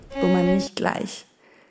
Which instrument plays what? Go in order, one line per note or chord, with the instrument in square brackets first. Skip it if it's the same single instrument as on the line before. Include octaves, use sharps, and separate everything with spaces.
[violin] C#4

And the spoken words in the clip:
wo man nicht gleich